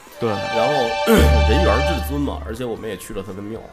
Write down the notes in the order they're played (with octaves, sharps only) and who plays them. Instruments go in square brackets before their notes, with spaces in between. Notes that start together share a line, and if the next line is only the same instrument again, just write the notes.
[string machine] D5 G5 A5
[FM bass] D2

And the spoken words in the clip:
对。然后人缘至尊嘛，而且我们也去了他的庙。